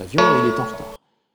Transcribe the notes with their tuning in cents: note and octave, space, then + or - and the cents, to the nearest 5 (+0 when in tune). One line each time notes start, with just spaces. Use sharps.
A3 +0 A#4 +40 C#5 +25